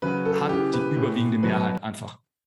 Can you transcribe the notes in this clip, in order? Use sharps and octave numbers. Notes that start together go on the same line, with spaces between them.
C#3 F#3 B4
A4
C#3 E3 G4
B4
A2 E3
B2 F#3 B4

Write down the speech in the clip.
hat die überwiegende Mehrheit einfach